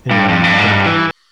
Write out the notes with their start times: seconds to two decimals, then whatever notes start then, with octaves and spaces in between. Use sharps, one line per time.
0.11 G2
0.29 F2
0.44 G2
0.58 G#2
0.72 G2
0.86 E3